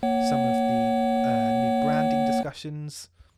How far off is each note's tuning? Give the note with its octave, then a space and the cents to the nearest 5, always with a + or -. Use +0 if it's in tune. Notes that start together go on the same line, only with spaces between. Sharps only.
A#3 +0 C#5 +0 F#5 +35